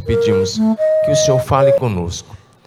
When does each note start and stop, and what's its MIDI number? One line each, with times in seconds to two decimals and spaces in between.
0.07 0.43 70
0.55 0.72 57
0.78 1.39 75
1.58 1.75 73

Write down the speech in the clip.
pedimos que o Senhor fale conosco,